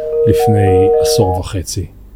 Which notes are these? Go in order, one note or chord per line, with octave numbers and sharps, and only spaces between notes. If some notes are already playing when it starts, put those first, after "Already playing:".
Already playing: A#4 D#5
A#4
F#5
A#4
D#5
G#5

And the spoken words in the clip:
לפני עשור וחצי.